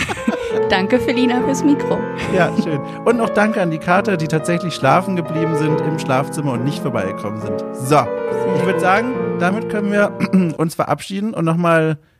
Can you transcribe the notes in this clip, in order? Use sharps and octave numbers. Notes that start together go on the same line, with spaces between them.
C5
B4
A#4
B2 F#3 A3 A4
A#4
A4
C3 F3 A3 A4
A#4
B4
C5
C#3 E3 A3 C5
C#5
A2 F#3 A3 D5
C#5
D5
A#2 G3
D#5
B2 G3
D#5
A4
A4
A#4
C3 E3 G#3 B4
B4
A2 F3 G#3 C5
D#5
C#5
C#3 F#3 A3 D#5
D5
B4
A#4
B2 G3 A4
A#4
B4
C5
B4
C5
A#4
A#4
A#2 F3 A3
A#4
A#2 G3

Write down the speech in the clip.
danke, Felina, fürs Mikro. Ja, schön. Und noch danke an die Kater, die tatsächlich schlafen geblieben sind im Schlafzimmer und nicht vorbeigekommen sind. So, Sehr ich würde sagen, damit können wir uns verabschieden und nochmal